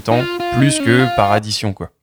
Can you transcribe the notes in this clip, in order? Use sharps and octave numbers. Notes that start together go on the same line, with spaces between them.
D#4
F4
F4
D#4
C#4
F4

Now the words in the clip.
temps, plus que par addition, quoi.